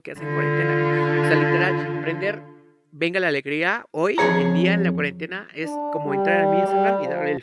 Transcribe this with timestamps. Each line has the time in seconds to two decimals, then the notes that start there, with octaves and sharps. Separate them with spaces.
0.19 D3 F4
4.18 F2 B2 G#4 C#5 A#5
5.64 D4
6.06 G3
6.66 G3
7.03 F3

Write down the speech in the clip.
que hace en cuarentena. O sea, literal, prender venga la alegría hoy en día en la cuarentena es como entrar a mi Instagram y darle el